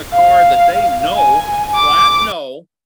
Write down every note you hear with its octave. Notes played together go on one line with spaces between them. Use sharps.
F5
G#5
D6